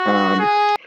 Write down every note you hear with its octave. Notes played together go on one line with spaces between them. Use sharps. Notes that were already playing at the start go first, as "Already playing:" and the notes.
Already playing: F#4
G#4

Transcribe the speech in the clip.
Um,